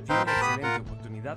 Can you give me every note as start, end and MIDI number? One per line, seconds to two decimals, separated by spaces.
0.09 0.23 60
0.09 0.23 63
0.09 0.23 71
0.09 0.23 72
0.09 0.23 77
0.09 0.23 79
0.27 0.41 70
0.27 0.41 72
0.27 0.41 79
0.27 0.41 81
0.27 0.41 83
0.41 0.55 59
0.41 0.55 67
0.41 0.55 71
0.41 0.55 83
0.41 0.55 87
0.63 0.76 65
0.63 0.76 70
0.63 0.76 78